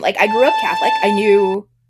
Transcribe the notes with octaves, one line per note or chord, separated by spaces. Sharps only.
A5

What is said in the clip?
Like I grew up Catholic. I knew